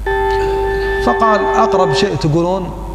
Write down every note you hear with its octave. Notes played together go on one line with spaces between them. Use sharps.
G4 A5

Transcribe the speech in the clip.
فقال أقرب شيء تقولون